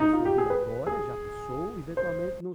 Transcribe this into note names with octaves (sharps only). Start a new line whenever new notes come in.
D#4
F4
G4
G#4
B4
G#4
C5